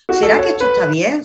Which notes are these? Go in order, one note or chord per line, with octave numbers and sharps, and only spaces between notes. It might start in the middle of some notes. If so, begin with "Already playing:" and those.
F#4
A4
C#5
B4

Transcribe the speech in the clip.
¿Será que esto está bien?